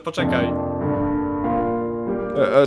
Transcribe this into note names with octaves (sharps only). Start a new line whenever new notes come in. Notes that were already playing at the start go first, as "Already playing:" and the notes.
F2 C3 F3 A#3 D4
G2 D3 A#3 D4
A#2 A#3 F4 A#4 F5
G3 A#3 G4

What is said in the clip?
poczekaj. E, e,